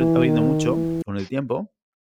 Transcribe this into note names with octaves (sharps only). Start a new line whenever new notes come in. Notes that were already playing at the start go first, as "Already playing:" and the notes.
Already playing: E3
D#3
E3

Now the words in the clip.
abriendo mucho con el tiempo,